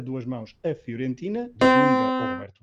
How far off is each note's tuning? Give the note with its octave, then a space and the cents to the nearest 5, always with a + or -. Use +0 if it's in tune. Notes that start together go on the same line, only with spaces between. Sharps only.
C4 -25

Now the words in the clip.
duas mãos a Fiorentina, de Dunga ou Roberto